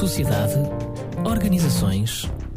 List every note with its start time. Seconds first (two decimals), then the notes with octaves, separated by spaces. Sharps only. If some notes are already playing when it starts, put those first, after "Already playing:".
Already playing: G2 A#4
0.25 D3 G3
0.71 A#2
1.17 F3
1.63 A#2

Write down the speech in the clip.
sociedade, organizações,